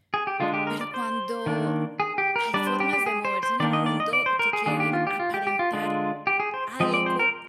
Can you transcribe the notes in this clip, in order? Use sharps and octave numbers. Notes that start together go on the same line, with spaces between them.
G#4
G4
D3 G#3 D4 F4
G4
A#4
D5
C5
D#3 A#3 D4
G#4
G4
A#4
G3 D4 D5
C5
G4
G4
G#4
C5
C5
D#3 A#3 D4 D5
D#5
D5
D#5
D5
C5
A#4
G#4
D#3 A#3 D4 G#4
G4
F4
G4
F4
G4
G4
F4
D3 G#3 D4 F4
G4
G#4
C5
F3 G#3 C4 D#5
D5
C5
A#4